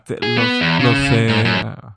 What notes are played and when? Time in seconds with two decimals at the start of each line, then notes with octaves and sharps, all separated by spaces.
0.23 G#4
0.38 B3
0.61 E2
0.79 C#3
1.28 G#2
1.45 F#2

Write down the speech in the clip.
los, los, eh,